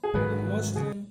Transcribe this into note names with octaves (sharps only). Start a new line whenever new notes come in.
G#4
G#2 D#3 F#3 B4
C#3 G#4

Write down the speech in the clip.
Lemoshchon,